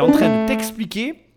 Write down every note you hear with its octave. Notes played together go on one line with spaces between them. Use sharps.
B3
D4
D#4
A3